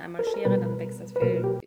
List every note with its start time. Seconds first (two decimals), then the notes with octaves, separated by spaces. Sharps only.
0.19 A#4
0.27 A4
0.34 A#4
0.45 B2 G3 B3 B4
1.16 B4
1.22 B2 F#3 A#3 A#4
1.44 G4